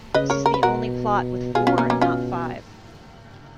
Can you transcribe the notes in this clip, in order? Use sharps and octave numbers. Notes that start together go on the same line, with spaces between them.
C#3 B4 D#5
A#4 C#5
A#4
B4
B2 F#4 A#4
B2 F4 G#4
C#4 F4
A#3 C#4
A#3 C#4
C#4 F4